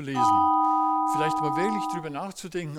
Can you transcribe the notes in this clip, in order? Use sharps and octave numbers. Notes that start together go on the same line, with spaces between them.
D#4 F#5 G5 B5 D#6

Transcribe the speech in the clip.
lesen, vielleicht mal wirklich darüber nachzudenken,